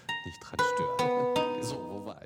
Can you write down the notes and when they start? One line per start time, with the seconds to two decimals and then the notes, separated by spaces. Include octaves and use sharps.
0.09 A#5
0.59 B4
0.99 B3
1.36 D#4